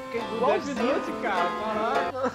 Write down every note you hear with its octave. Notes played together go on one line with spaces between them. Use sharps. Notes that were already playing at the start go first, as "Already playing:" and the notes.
Already playing: C4 C5
B2 A3 D4
C3 E3 B3 D4 D5
C4 C5
A3 A4
B2 B3 F4 G#4
A3 A4
A3 A4
G#4
B2 G#3 C4 F4 G#4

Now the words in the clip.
porque Do Death igualzinho, Note, cara. Caraca.